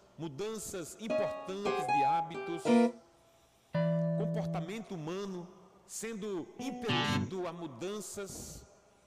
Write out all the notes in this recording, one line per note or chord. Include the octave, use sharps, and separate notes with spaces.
C#4 D#5
G4 G#4 C5 F#5
G#5
G4
A#3 F4 A#4 B4 E5
E3 D5 B5
B3
B2 D3 G#5
G2 B2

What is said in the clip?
mudanças importantes de hábitos, comportamento humano sendo impelido a mudanças,